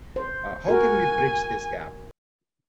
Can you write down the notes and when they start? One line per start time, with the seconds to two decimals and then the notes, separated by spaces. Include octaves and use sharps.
0.16 C5
0.68 F#4 A#4 G#5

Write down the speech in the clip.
Uh, how can we bridge this gap?